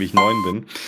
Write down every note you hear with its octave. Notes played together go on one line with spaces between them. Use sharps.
C6